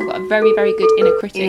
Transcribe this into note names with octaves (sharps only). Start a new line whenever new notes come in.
F#4
A4
A4
B4